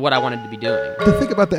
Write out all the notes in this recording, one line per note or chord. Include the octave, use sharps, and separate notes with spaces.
A4 G#5
A4 C#5
F3 G#4 D#5 C#6